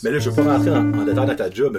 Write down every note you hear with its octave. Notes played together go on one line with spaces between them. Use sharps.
A2
D4
A2
D4
D4
A2